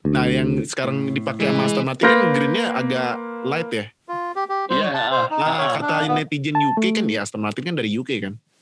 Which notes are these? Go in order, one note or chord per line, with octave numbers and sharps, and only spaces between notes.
D2
A2
E3 G#3
A#3 B4 C6 F6 G6 A#6
F4
G4
G4
C5
C#5
A5
C5
D#4
C#5
D4
B3
A5
A3